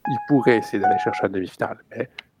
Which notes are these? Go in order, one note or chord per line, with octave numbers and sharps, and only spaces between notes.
G#5
F#5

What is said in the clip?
Il pourrait essayer d'aller chercher la demi-finale, mais